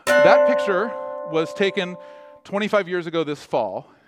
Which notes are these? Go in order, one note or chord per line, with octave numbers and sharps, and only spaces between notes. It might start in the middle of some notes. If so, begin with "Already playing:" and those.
C4 D4 F#5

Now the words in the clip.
that picture was taken 25 years ago this fall.